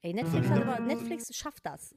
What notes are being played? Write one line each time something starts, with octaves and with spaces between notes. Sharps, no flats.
E3
B2
G3
A#3